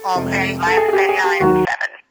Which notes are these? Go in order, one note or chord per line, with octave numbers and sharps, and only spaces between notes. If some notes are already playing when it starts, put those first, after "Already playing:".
Already playing: A4
F1 F2 C3 F3 G#3
A4
G#4
G#4
G4
G#4
G4
D#2 D#3 F#3 F#4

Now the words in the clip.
Um. Any, And my they're nine and seven.